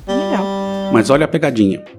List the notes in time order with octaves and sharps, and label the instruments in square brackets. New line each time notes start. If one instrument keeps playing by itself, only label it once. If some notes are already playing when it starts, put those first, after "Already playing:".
[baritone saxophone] G3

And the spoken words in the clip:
Legal. Mas olha a pegadinha.